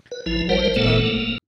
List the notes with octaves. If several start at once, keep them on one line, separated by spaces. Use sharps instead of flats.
B4
A1 F3 E4
A1 G3 A#4 C5
F#1 A#2 A3 B3 A4
A#3